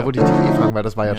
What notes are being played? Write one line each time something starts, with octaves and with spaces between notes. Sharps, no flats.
D3 F3 A3 C#4 D#4
E4
E4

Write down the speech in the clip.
da wollte ich dich eh fragen, weil das war ja, ja.